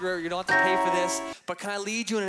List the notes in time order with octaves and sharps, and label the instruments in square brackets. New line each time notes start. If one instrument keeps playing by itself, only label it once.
[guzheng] C#4 F#4 G4 [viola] E4 C#5 [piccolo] A#5 [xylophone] G6 A#6